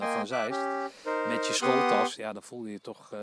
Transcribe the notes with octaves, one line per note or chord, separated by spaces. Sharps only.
A#3 D#5 G5 G#5 C6
E5 D6 F#6
C#4 G4
D#4 A#4 C5
B3 G4 F#5 C6 D#6